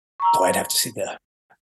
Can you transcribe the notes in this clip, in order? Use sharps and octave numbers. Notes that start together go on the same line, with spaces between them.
A#5 C#6 E6